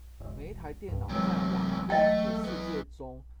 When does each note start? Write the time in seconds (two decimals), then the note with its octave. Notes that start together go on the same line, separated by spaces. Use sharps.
0.20 E1
0.88 C2 G2
1.09 F#2 C3 E3 F#3 G#3
1.90 A3 D#5 G5
2.44 B3 E4